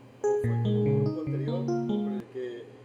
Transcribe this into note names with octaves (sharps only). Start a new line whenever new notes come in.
G#4
A#2
G#3
C#3
D#4
C#3
A#3
F4
G#3